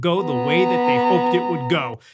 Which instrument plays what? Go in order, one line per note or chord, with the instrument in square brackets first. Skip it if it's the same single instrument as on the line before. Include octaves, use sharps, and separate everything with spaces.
[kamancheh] B3 A#5